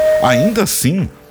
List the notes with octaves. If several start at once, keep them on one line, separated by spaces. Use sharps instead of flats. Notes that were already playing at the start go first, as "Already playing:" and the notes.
Already playing: D#5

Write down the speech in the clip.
ainda assim